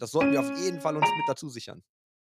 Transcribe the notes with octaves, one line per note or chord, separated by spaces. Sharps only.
C#4 D#7
A#5 D7 F7